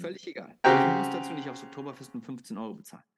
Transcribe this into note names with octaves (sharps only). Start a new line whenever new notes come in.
C#3 C4 F#4 G4 G5 A#5